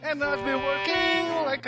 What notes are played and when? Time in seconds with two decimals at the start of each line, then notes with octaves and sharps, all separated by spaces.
0.24 G3
0.89 F#4
1.26 G#2